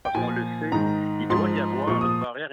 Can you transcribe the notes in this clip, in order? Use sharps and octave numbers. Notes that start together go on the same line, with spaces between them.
G5
A#2 F3 G#5
G#2 D#3 A#5
G#2 F3 C6
A#2 F3 C#6
D#6